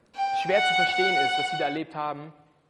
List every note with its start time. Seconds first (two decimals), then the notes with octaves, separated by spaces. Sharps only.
0.16 G5
0.53 F#5
0.90 F#5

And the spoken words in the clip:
schwer zu verstehen ist, was sie da erlebt haben,